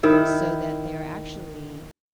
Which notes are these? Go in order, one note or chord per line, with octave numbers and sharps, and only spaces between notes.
D#3 E4 E5